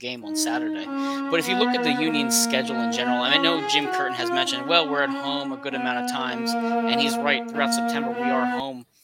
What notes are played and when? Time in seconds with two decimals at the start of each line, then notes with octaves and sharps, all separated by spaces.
0.23 D#4
0.85 C#4
1.45 B3
2.06 A#3
2.67 A#3
2.97 B3
3.28 C#4
3.58 G#4
3.89 F#4
4.19 F4
4.49 C#4
5.71 B3
6.32 A#3
7.54 A#3
8.15 B3